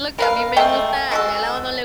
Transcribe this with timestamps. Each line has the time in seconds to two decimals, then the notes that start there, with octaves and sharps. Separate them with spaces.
0.19 A#4 B4 F5
0.56 G#3 A3 A4 G5
1.11 G#3 F#4 A4